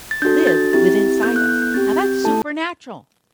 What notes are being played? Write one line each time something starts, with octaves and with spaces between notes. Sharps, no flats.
A6
D4 F#4 A4 G6
A6
C4 E4 G4 A6
B3 E4 A4 G6
F#6
G6
G6
C4 G4 A6
G6
A3 E4 A4 A5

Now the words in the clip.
live within inside us. Now that's supernatural.